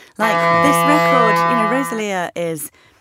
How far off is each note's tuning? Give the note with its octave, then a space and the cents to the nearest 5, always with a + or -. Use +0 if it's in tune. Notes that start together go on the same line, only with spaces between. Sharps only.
E3 +40